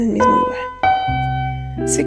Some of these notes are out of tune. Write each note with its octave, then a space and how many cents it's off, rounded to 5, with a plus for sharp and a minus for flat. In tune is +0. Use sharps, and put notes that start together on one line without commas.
B4 +25
F#5 +45